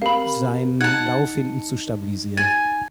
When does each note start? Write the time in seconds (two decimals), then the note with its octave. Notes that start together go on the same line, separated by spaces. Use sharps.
0.02 C4 G4 A#4 F5 B5
0.81 D#4 F#5 A5 G#6
2.37 G#5 A6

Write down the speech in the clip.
seinen Lauf hinten zu stabilisieren.